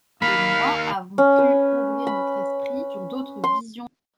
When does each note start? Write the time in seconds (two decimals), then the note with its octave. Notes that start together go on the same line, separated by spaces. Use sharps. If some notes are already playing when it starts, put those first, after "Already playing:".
0.22 D#3 A#3 F5 B5
1.18 C#4
1.39 B4
2.07 B5
3.44 C6